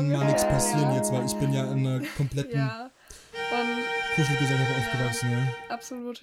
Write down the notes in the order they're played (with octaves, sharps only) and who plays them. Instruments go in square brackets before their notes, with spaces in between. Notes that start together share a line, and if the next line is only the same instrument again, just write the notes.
[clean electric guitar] G#3 D#4 F4
[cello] A#4 G5